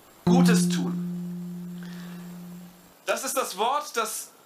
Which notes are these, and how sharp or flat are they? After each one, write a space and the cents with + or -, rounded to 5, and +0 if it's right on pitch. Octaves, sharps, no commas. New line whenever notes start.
F3 +15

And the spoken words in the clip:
Gutes tun. Das ist das Wort, das